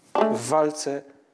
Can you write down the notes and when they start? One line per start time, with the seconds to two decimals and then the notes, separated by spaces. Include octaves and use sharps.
0.15 D4
0.18 G#3
0.21 A3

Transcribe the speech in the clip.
w walce